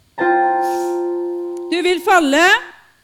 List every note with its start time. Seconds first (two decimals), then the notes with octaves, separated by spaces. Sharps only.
0.18 F4 C5 G5 A5 A#5